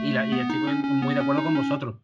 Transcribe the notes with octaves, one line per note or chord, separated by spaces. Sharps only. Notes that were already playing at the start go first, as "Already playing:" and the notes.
Already playing: A3
B3
D#4
C#4
C#4
B3
C#4
D#4
C#4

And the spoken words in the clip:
Y, la, y estoy muy de acuerdo con vosotros.